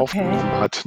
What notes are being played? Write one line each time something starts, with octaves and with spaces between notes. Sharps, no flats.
C3 E3 G3 C4 G4